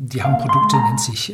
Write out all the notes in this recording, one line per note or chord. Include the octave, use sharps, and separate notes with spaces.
A#2 F5
C6
G#3
A#5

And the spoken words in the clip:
die haben Produkte, nennt sich